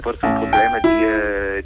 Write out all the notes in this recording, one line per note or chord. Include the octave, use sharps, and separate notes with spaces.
A1
G5
E4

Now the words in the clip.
forse un problema di, eh,